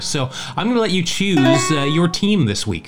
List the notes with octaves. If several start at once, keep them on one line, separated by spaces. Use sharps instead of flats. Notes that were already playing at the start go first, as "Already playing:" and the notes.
Already playing: F#3
F#4
E4
F#4